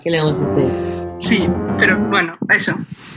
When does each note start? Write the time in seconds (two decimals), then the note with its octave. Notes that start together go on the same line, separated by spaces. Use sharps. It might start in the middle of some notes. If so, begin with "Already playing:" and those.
0.13 D#3
0.27 F#2 F#3
0.41 G2 G3
0.55 F2 F3
1.25 F#2 F#3
1.40 F2 F3
1.54 G#2 G#3
1.68 G2 G3
1.82 G#2 G#3
1.92 G#2 G#3
2.01 A2 A3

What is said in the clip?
¿Qué le vamos a hacer? Sí, pero bueno, eso.